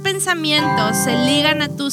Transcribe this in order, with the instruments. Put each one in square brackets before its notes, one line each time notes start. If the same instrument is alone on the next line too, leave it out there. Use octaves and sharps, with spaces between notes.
[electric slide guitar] G2 C#3 E3 [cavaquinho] G4 B5 [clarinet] C5
[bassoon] D4